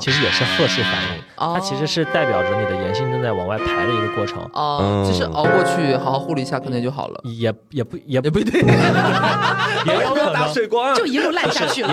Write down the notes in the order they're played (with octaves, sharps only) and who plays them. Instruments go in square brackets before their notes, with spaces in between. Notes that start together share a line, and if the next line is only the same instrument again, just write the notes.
[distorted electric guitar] F#2
[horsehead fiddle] G4 C5
A4
F4 D#5
[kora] C#3 F3 F#4 A4
[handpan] B2 D3 F#3 A#3 G#4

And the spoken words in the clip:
其实也是赫氏反应，哦。它其实是代表着你的炎性正在往外排的一个过程。哦，嗯。其实熬过去，好好护理一下，可能就好了。也也不也也不一定，也有可能，水光就一路烂下去了。